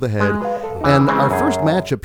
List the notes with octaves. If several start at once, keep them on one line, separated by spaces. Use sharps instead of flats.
G#3
B4 F5
A4
E3 D#4
C#3 E3 G#3 C4
F#2 G#4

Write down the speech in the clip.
the head. Mm-hmm. And our first matchup